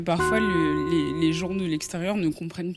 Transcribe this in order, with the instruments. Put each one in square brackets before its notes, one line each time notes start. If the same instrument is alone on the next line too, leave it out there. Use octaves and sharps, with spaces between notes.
[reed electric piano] D#2 F#4 C6 F#6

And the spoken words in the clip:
parfois le, les, les, gens de l'extérieur ne comprennent